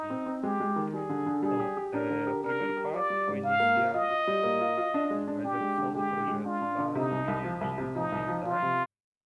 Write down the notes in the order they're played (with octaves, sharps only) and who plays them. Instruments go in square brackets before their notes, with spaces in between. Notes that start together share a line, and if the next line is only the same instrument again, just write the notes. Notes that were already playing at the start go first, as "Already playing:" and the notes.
Already playing: [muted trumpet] D#4
[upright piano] C4
C4
[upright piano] G#3 [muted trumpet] G4
[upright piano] G#3
D#3
[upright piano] G3 [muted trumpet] G#4
[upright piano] D3
D3
[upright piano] G3 [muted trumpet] G#4
[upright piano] G4
G4
[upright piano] D4 [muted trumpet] A#4
[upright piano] D3
G4
[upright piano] D4 [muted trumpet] A#4
[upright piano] G3
G4
[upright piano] F4 [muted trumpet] D5
[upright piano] G3
G#2
[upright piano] G#2 [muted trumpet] F5
[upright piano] A#3
F4
[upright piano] F4 [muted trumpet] D#5
[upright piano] F4
G3
A#3
F4
F4
D4
G#3
D4
[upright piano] D4 [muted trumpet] G4
[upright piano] G#3
D3
[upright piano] G#3 [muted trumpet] G4
[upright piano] D3
G#3
[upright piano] D4 [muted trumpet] F4
[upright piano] D4
D3
[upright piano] C3 [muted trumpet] D#4
[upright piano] C2
C2
F3
C2
C3
[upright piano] F3 [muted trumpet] D#4
[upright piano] C2
F3
[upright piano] F3 [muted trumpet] F4
[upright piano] C3